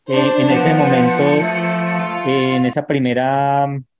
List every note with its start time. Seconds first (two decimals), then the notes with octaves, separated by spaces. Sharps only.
0.10 D4 C5
0.49 F3 B3 C#7
1.41 A3
1.99 F4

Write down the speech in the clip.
Eh, en ese momento, eh, en esa primera,